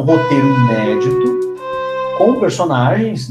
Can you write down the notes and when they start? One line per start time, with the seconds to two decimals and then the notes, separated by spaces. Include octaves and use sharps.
0.10 B4
0.84 F#4
1.59 C5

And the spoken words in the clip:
roteiro inédito com personagens